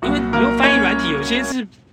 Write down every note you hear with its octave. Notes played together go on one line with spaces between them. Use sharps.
C2 A#2 F#3 F#4
A#3 A#4
C#4 C#5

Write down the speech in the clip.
因为你用翻译软体，有些是，